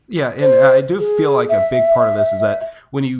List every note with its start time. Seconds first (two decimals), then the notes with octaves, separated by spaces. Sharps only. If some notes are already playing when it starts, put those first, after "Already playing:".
0.41 C5
1.00 G#4
1.49 E5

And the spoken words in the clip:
Yeah, and I do feel like a big part of this is that when you